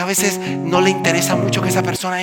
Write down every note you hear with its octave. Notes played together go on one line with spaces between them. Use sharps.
F#3
C#3
F#3 G#5
C#3 E5
A#2 D#5
F#3